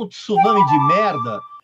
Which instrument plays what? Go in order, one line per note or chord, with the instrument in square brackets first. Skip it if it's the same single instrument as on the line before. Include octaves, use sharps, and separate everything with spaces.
[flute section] G5
D6
B5
A5
D6